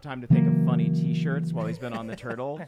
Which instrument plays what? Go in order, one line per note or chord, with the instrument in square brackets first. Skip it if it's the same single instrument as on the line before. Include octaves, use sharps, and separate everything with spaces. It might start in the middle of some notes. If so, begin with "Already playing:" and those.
[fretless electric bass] C#3 E3 F#3 A#3